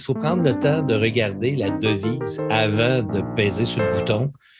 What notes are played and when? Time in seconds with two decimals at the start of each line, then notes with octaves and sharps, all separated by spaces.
0.15 A3
0.27 G2 A#3
0.39 C4
0.51 D4
0.62 G2 C4 D#4
0.98 G1
1.33 G2
1.63 D4
1.68 D#3 C4 D#4
1.85 D#4 G4
2.03 D#3 F4 A4
2.21 G4 A#4
2.38 D#3 A4 C5
2.74 D#3
3.09 A#1
3.44 A#1
3.79 A#1 A4 C5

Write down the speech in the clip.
Il faut prendre le temps de regarder la devise avant de peser sur le bouton.